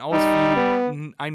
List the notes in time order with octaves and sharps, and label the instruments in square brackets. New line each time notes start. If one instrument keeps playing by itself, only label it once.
[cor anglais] G3 [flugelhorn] D#4
[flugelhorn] B3